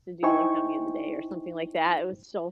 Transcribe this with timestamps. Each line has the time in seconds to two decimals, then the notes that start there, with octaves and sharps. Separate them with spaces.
0.23 D#4 E4 C5 G5 G#5 C#6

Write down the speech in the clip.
to do like Dummy of the Day or something like that. It was so